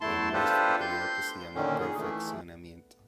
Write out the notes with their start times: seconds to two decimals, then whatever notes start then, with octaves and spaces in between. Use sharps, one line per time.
0.01 E2 A3 E4 A5 C6
0.34 D4 F4 G4 A4 B4 C5
0.81 C6 G6
1.55 A#2 D3 D#3 C#4
1.80 G#4
1.98 E3 A3